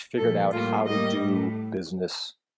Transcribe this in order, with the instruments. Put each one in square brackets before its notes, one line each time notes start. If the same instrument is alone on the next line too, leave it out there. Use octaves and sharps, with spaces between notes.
[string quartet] A#2 F3 A3 A4
A2 G3 A#3 F4
A2 G3 A#3 D#5
A2 A3